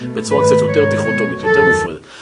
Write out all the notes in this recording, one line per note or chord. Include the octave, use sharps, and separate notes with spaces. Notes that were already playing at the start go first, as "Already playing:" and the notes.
Already playing: B2 A3
G#2 D#3 A3 B4
G#2 D#3 G#3 C#5
B2 A3 C#5
E2 D#3 F#3 A4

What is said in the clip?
בצורה קצת יותר דיכוטומית, יותר מופרדת,